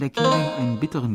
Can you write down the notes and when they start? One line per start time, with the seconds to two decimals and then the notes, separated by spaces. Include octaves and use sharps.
0.17 A#3
0.24 C4
0.32 D#4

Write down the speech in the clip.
der Ginseng einen bitteren